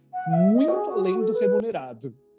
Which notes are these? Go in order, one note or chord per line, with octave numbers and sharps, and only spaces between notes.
F#5
F#5
E5
D#5
F#4
G#4
F#4
G#4
F#4
A4
B4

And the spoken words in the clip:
muito além do remunerado.